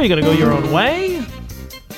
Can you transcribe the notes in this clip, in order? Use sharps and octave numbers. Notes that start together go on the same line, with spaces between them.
D4
E3
A#3
D#3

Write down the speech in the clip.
You going to go your own way?